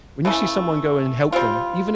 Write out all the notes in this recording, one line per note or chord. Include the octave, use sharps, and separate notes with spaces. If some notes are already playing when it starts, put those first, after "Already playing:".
C#3 E3 A3
G3 C4 F4